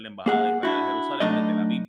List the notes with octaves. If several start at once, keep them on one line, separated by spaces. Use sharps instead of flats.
A#3 G#4 F#5
D4 E4 F#4
F#3 A3 D4 D#4 D5 D#5